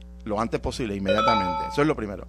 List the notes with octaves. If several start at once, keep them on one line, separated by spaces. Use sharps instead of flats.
C#5
E6
A5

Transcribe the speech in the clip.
lo antes posible, inmediatamente. Eso es lo primero.